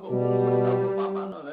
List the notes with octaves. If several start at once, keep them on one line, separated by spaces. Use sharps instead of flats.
B2 G3